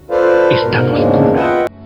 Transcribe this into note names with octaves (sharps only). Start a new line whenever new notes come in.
F4 A4 B4 C5 D5 F5
G#2 B2 A#4
E2 G#2 C#3 G#3 A#3 D4
F4 B4 D#5 E5 F#5 G5